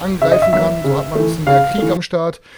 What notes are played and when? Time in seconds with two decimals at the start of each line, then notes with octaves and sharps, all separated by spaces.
0.21 C#3 E5
0.32 D#5
0.42 E5
0.53 F#3 A#3 E5
0.84 C#3
1.15 E3 A3
1.47 C#3 F5
1.78 E3 A3